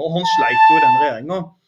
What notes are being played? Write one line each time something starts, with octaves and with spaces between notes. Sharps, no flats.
A5